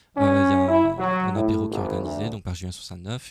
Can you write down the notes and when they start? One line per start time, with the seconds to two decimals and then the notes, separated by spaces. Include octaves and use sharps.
0.17 C#4
0.69 E4
0.98 F#3
1.34 A2
1.70 G#1
2.02 D2